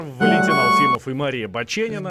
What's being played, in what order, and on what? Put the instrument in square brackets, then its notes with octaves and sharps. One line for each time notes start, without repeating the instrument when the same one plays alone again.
[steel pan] F#3 G3 A3 [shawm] F#5
[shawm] C#6